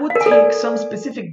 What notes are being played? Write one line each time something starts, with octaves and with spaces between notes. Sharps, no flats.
F5
A#4
G#5
A4
D5